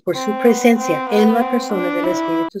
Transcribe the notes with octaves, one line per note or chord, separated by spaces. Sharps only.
C4
B3
C4
B3
C4
D4
E4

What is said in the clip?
por su presencia en la persona del Espíritu